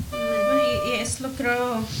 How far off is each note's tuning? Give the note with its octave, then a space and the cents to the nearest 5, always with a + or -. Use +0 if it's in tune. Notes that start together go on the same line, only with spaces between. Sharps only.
D5 +25